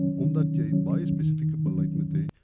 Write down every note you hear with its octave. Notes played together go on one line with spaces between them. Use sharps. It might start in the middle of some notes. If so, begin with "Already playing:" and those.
Already playing: D#3 F#3 C#4
D#3
F#3 C#4
D#3
F#3 C#4
D#3